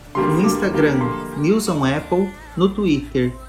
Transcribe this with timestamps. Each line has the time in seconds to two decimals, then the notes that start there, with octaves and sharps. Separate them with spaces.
0.15 D3 G3 A#3 C6
0.44 D3 G3 A#3 D6
0.72 D3 G3 A#3
1.01 A#3 C6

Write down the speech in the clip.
no Instagram News no Twitter